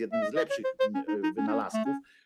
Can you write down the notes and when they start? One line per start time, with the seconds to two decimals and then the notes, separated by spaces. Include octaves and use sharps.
0.13 E5
0.22 D#5
0.36 D#5
0.50 C#5
0.64 C5
0.80 C5
0.94 C#4
1.08 D#4
1.23 D#4
1.38 C#4
1.47 D#4
1.52 C#4
1.74 A3
1.85 C#4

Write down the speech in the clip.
jednym z lepszych wynalazków